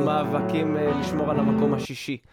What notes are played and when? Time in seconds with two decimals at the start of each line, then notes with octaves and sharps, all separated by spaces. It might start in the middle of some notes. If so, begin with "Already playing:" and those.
Already playing: F#3
0.08 A2
0.24 A2
0.39 F#3
0.55 A3
0.70 A3
0.86 E2 B3
1.01 F#3
1.16 D#3
1.32 C3 A3
1.47 C3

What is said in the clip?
מאבקים אה, לשמור על המקום השישי.